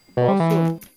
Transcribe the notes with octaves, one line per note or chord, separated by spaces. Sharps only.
B2
G3
E3